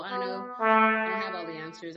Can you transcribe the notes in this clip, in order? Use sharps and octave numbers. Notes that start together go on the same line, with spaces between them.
B3
A3